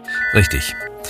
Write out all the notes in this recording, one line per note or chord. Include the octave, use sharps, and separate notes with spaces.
A6
F#6
B6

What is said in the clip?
Richtig.